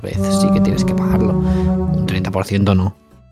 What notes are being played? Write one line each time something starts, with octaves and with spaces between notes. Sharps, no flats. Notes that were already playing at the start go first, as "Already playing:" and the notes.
G2 G3
F#3
G#1
C3 F#3
G#3
D2
D#3
D#2
D#2
D#3
C#4